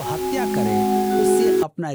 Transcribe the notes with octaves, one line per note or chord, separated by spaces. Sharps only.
F#4 G#5
C4
G#3
G#3
F#4 F#5
C4 F#5
G#3 G#4
G#3 F#4
C4 F#4
E4 G#4